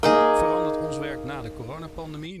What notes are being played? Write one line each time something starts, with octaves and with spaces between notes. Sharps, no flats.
A#3 D#4 G#4